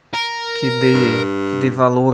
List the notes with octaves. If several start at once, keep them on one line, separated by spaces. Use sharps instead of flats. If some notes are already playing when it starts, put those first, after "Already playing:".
A#4
G2